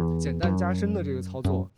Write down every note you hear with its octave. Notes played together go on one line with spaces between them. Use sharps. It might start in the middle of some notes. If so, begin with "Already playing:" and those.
Already playing: E2
F#2
F#2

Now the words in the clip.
简单加深的这个操作。